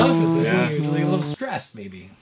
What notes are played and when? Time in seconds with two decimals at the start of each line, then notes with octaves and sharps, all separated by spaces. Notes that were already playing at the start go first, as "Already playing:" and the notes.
Already playing: E3
0.49 F#3
0.76 E3
0.81 D3